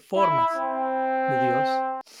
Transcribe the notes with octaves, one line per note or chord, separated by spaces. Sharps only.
E4
C4